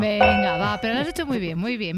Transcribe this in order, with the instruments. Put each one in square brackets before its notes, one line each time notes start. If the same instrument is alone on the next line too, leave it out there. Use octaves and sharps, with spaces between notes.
[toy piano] C5 B5 [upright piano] F#5 E7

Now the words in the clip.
Venga, va, pero lo has hecho muy bien, muy bien.